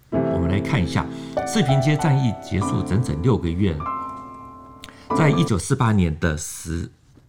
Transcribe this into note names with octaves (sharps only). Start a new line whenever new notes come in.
C3 E3 A3 E4
D5 F#5
F#5
E5 G5
F#5 A5
D3 A3 C4 B5 D6
D6
C6 E6
D3 A3 C4 B5 D6
D6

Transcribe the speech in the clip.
我们来看一下四平街战役结束整整六个月，在一九四八年的十